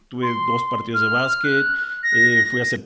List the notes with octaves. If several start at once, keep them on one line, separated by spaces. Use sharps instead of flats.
C6
F6
F#6
A#6